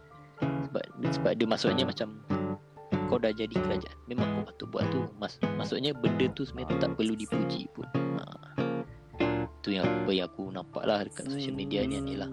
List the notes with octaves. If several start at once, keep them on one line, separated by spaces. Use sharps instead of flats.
D#2 C#3 E3
D#2 C#3 E3
G2 D3 F#3
G2 D3 F#3
G2 D3 F#3
G2 D3 F#3
G#2 E3 G#3 B3
G#2 E3 G#3 B3
G#2 E3 G#3 B3
G#2 E3 G#3 B3
C#3 F3 A#3
C#3 F3 A#3
C#3 F3 A#3
C#3 F3 A#3
A#2 F#3 A#3 D4 F4
A#2 F#3 A#3 D4 F4